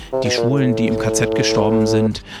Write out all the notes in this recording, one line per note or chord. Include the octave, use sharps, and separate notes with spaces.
C3
B2
A#2
A2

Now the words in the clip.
die Schwulen, die im KZ gestorben sind,